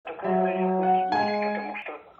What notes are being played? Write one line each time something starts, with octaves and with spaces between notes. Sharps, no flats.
F#3 E5
F#3
F#5
G#3 G#5